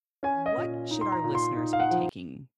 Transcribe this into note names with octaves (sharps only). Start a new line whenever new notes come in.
C#4 G#5
D#5
A#2
D#4
C6
A#5
A#2
C6
D#4
F5
F#5
F3